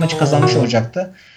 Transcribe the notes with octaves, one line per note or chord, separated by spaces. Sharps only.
E3
D#3
C#3
B2
A#2 F#4
A#2